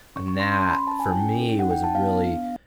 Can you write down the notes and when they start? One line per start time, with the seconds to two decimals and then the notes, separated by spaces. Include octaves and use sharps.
0.16 C#4 C#6
0.28 C#6
0.34 C#4
0.40 C6
0.52 C#4 C6
0.69 C#4 B5
0.87 C#4 A5
0.99 G#5
1.06 E4
1.11 G5
1.23 C#4
1.41 A4
1.59 D#4 F#5
1.71 G5
1.77 D#4
1.84 A5
1.95 B3 F5
2.13 B3
2.31 D4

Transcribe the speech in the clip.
And that for me was a really